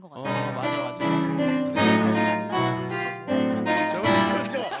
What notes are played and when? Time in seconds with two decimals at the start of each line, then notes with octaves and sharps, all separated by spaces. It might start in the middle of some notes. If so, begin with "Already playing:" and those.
0.24 B2 G3 C#4 D#4
0.62 D4 E4
1.00 C#3 E3 G3 D4 E4
1.38 C4 D4
1.76 A2 F#3 C#4 D#4
2.14 D#4 F4
2.51 B2 F#3 E4 F#4
2.90 F4 G4
3.27 A2 F#3 C4 D4
3.66 D#4 F4
4.03 A#2 G3 D4 E4